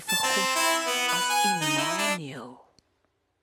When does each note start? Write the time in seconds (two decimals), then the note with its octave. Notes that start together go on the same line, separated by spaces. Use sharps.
0.09 A5
0.23 C4
0.56 E4
0.87 B3
1.08 B4
1.30 G#5
1.61 D#4
1.78 E4
1.98 D4